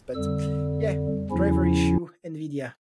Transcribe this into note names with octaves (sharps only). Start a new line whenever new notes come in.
F2 D3 G3 E6
E2 C#3 F3 C#4 E4